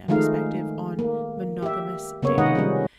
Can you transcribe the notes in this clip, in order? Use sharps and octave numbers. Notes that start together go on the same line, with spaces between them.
D#3 F3 G#3 A3 D#4 F5
A#3
G4 E5
C#3 A#3 B3 C#5
C3 D#3 G#3 D#4 D#5 F#5
F3 G3 C#4